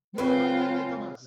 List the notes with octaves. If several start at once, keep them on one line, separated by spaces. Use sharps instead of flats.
C#3 F#3 C4 F4 B4